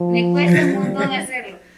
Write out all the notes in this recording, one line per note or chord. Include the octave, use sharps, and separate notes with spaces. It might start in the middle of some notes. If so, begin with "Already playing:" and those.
Already playing: F3
G3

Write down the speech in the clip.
Me cuesta un montón hacerlo.